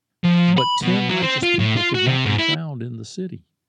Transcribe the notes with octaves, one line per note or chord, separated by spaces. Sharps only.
F3
B5
B2
F#3
C4
F4
A2
F4
F#4
C3
G#2
E4